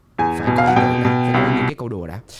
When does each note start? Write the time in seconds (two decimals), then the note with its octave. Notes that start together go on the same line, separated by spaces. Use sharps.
0.19 E2 G#5
0.47 B2
0.58 F5
0.68 F#5
0.76 B2 G5
1.05 B2
1.34 C2